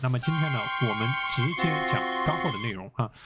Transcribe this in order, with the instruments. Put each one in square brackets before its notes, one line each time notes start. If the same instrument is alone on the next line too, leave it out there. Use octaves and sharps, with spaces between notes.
[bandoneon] G5 F6 G6 [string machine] C6 C#6 C#7
[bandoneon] C4 F4 F#4